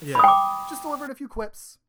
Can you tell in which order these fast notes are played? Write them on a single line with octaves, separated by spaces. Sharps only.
B5 D#6 G5 D6